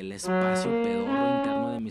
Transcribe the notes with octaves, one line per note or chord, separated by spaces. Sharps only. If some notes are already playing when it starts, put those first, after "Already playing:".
F#3
A#3
C#4